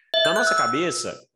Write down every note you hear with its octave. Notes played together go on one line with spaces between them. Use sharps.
E5
G6
F#6
E6
E6